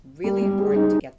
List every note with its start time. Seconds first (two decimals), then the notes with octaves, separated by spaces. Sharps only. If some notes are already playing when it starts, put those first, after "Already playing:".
0.24 G3
0.42 G3
0.59 G#4
0.75 D#4